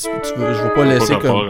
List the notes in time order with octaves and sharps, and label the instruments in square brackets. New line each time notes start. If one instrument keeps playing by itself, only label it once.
[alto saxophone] E4 [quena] A4
[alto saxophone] D4
[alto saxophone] D4 [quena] G#4
[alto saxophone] D#4
E4